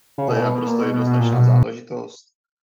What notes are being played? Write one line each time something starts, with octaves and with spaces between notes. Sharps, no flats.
C#3
B2
A#2
B2
B2
A#2
B2
B2
B2
A#2
B2